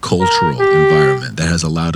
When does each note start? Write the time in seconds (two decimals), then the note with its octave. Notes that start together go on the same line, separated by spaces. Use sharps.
0.21 A#4
0.60 G4